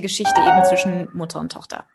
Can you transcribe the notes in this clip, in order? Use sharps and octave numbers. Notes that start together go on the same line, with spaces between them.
G5
A#5
F#5
C#5